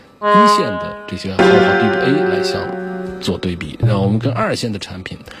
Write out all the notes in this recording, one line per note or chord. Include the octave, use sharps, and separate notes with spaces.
G#3
F#3 F4 G4
A#2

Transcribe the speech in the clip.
一线的这些豪华 BBA 来相 做对比，那我们跟二线的产品，